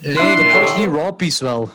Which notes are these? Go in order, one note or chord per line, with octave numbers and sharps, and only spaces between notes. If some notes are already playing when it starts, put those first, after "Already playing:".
D4 E4 C6 F#6
G4 A4 C#5